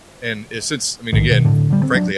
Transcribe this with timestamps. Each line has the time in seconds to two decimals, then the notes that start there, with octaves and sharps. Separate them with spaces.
1.13 A#1 A2 D#3
1.31 B2 D#3
1.45 A2 D3
1.70 D3 G3
1.83 C4
1.95 F#3 D4